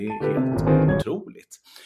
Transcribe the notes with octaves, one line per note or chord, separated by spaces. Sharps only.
A5 D#7
D3 F4 G4 A4 B4
C3
G#1 A#2
D3 D#3 C4 F4 G#4 B4
G#1 F#3 G3 C#5 G#6